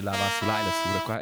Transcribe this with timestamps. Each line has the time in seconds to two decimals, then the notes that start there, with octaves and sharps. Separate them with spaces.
0.12 A#3
0.41 E4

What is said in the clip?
la va sull'aila sura qua